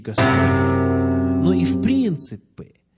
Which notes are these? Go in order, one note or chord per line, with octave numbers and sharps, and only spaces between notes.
F#2 C3 E4